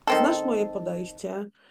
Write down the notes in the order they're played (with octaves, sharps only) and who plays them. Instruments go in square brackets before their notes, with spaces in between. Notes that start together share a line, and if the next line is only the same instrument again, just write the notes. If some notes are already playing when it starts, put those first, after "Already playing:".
[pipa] D#3 C4 A4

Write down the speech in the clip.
Znasz moje podejście.